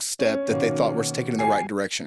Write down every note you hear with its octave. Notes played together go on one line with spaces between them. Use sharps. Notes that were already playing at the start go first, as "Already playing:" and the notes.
C#4
B2 D#3 A#3
G4 G#5 C7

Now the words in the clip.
step that they thought was taken in the right direction,